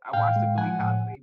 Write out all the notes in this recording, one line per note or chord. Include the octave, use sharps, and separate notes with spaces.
A2 F5 G5
G#3
F3 F#5 G#5
A2